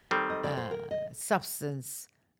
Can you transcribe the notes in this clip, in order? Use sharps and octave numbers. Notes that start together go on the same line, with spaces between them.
D#3 G3 C4 A4
D#5
D5
C5
A#4
D#5